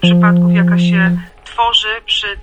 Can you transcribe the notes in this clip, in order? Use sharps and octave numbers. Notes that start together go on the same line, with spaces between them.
F3